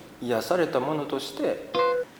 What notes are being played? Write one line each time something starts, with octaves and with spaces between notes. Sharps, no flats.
F4 B4 C5